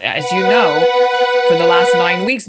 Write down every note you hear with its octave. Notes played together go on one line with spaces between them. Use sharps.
B4 F#5